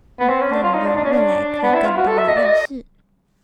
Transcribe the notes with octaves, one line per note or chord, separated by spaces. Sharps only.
B3
C4
C#4
D4
F4
D#4
D4
D4
C#4
D4
B3
E4
F4
F#4
A4
E5
D#5
D5
D#5